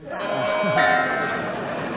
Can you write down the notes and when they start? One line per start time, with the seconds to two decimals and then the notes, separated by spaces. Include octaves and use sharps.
0.20 G#3
0.76 C4 F#5 F6 A6 A#6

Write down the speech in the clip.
啊、